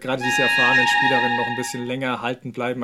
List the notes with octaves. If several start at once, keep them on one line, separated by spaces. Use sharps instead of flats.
G#5 A#5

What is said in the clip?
gerade diese erfahrenen Spielerinnen noch ein bisschen länger erhalten bleiben?